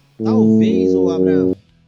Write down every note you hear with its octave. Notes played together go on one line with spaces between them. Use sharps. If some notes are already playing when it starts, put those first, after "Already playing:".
A2
F#2
F#2